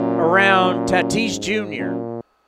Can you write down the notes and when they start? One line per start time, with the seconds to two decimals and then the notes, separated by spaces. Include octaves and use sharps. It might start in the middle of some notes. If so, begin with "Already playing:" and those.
Already playing: F#2 A#2
0.62 F#2
1.20 G#2
1.78 F#2 A#2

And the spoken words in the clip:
around Tatis Jr.